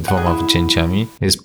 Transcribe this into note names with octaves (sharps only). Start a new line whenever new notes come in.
F#5
G#4
E4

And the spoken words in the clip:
dwoma wycięciami jest